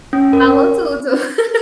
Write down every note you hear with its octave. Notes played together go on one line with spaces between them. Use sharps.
C#4
A#4